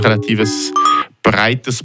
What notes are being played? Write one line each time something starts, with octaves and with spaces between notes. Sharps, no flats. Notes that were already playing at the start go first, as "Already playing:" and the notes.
Already playing: D4 G#4
D4 F#4
D6
D#6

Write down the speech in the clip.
relativ breites